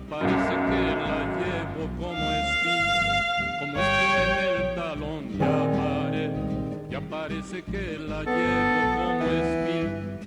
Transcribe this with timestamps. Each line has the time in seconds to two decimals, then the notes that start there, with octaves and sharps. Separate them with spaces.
0.21 B1 F#2
2.13 F5
3.76 C#5 G5
5.39 A#2 D#3 G#3 C4 G#5
8.26 B3 A4
9.20 E3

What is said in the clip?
parece que la llevo como espí, como espina en el talón, ya pare, ya parece que la llevo como espí,